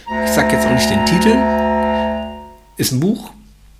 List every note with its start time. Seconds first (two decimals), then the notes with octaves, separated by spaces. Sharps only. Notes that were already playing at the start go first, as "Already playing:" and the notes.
0.08 D2 A#5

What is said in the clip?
Ich sage jetzt auch nicht den Titel. Ist ein Buch,